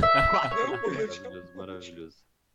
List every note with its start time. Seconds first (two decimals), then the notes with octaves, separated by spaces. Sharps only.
0.03 E5
0.51 C#5